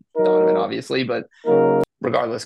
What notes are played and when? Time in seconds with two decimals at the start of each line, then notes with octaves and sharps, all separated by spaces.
0.15 F#3 D#4 A#4
1.44 C#3 F#3 A#3 D#4 A#4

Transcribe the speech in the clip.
Donovan, obviously, but regardless,